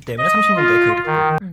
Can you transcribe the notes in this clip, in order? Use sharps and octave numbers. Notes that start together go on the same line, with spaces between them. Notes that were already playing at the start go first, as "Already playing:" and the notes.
D#5
F4
D#3